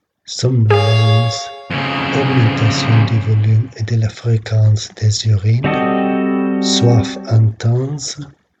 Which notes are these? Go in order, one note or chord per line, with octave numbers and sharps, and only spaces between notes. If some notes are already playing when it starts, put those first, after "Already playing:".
G#4 C#5 F5
F2 C#3
G3 C4 F#4 A4 D#5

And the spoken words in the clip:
somnolence, augmentation du volume et de la fréquence des urines, soif intense,